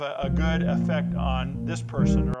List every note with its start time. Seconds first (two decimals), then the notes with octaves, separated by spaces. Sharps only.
0.23 C2 F3
0.67 A#2
1.10 C2
1.54 A#2
1.97 C2 D#3 G3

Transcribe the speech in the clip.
a, a, good effect on this person, or